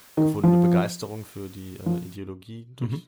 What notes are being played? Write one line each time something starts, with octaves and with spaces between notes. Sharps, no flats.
D#3
F3
F3